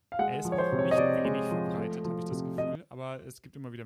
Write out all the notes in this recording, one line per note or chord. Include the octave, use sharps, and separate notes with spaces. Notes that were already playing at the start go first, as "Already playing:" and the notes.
F5
G#3 F#5
F3
C#5
C5
C3
C#5
D#5
C3 D5
G#3
F3
A3
F3
C3
C3 D#5